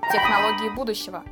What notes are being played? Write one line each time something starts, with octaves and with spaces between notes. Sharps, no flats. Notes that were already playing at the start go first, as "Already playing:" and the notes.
A#5
G5
B5
D#6
B5